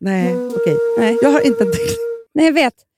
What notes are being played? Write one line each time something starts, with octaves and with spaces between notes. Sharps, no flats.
B3
A#4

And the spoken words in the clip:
Nej, okej. Nej. Jag har inte en teckning. Nej, jag vet.